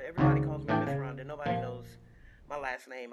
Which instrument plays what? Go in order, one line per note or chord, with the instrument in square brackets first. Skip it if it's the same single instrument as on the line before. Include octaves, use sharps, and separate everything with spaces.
[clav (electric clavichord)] G#1 C#2 G#2 C#3 F#4 D5
A2 E3 D4 D5 G5
C#3
A#2 F3